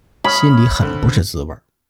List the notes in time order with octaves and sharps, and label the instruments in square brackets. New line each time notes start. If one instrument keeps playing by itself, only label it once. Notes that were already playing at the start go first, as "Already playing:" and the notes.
[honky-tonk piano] C#5 D#6 F6 [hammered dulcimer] B5
[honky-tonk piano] D3 C4